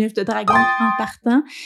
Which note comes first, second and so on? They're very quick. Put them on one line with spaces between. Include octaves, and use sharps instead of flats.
D#6 G5 C6 A6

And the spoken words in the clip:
œuf de dragon en partant